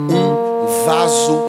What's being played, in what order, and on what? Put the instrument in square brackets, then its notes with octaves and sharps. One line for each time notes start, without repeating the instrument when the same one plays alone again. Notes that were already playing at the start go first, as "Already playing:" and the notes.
Already playing: [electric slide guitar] D3
[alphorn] A#3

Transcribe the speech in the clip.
um vaso